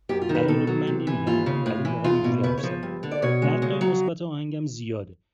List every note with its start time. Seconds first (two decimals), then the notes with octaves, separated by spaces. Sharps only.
0.09 F#2 G4
0.22 F4
0.29 D#3
0.35 B4
0.48 B2 A4
0.67 F#3
0.87 C3
1.07 E3
1.27 D#2 F4
1.46 C#3
1.66 A2
1.85 E3
2.04 E2 F4
2.24 B2
2.43 C#3 B4
2.58 C#5
2.63 F3
2.83 G2
3.03 D3
3.11 D5
3.22 B2 C#5
3.42 G#3
3.62 C#3
3.81 F#3